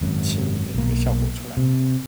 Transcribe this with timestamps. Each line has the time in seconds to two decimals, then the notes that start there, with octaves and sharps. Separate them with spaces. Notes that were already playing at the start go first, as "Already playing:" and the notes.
0.01 G#1 F#2
0.75 B1 A#3
1.57 C3